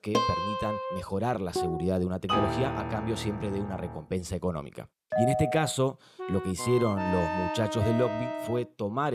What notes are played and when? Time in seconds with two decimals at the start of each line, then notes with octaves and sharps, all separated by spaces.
0.15 C5
1.56 F#4
2.29 D#1 E4 G4 G#5 D#6 F#7
5.12 D#5 F#5
6.19 F#4
6.58 B2 C6
6.96 D#4 A5
7.80 E5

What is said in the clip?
que permitan mejorar la seguridad de una tecnología a cambio siempre de una recompensa económica. Y en este caso, lo que hicieron los muchachos de Lockbit fue tomar